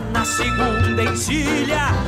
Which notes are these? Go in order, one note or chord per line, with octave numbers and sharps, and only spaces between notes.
E6 A6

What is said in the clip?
segunda encilha